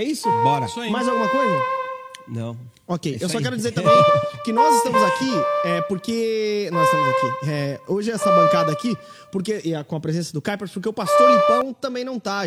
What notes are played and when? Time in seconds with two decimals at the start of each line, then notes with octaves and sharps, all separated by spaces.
0.24 A#4
0.96 C5
3.86 D5
4.58 A#4
4.94 C5
5.31 D5
6.74 C5
8.19 D5
11.08 D5